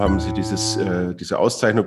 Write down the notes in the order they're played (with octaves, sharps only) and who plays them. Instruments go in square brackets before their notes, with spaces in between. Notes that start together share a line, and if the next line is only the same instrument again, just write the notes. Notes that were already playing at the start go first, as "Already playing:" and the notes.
[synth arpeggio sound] D#2 B5 F#6 [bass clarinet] A2